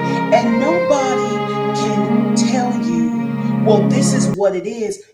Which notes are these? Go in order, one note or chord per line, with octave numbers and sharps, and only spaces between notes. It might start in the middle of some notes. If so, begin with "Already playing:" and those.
Already playing: C#3 F3 G#3 A#4
C5
C#3 G#3 G#4
A#3
A#3
C#3 F3 G#3 A#3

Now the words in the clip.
And nobody can tell you, well, this is what it is.